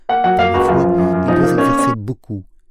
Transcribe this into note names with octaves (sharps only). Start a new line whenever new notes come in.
A#3 F#5
F#3 F#5
A#3 F5
C#2 F#4
F#2 F4
F3
F#2
F#2
F3 D#4
A#3
A#3 C#4
C#4